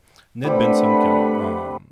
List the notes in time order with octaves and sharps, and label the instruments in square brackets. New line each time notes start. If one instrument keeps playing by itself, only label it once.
[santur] G3 C4 G4 [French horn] A3 [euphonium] D4 [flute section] B4 F#5 B5